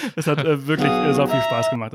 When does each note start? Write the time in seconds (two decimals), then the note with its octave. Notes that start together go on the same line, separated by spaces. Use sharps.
0.78 B1 F#4 G#4 F5 D#6
1.29 E5 A#5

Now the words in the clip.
es hat äh, wirklich äh, sau viel Spaß gemacht.